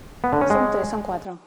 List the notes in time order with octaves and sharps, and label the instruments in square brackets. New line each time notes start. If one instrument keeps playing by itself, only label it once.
[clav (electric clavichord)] B3
D3
C#4
G#3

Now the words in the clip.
Son tres, son cuatro.